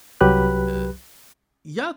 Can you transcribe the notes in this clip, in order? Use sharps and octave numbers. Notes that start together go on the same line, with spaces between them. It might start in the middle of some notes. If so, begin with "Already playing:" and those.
C2 F#3 G4 B4 B5 F#6